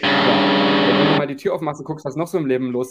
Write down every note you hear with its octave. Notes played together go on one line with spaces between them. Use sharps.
G2 C#3